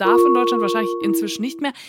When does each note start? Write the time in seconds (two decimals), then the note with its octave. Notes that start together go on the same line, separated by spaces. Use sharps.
0.04 F4 A#4 C#6
1.01 E4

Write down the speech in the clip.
darf in Deutschland. Wahrscheinlich inzwischen nicht mehr.